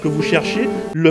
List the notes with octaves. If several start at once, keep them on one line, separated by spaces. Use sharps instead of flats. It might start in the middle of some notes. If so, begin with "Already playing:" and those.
A3
A3
G3
G3
A3
G3
A3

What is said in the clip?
que vous cherchez, le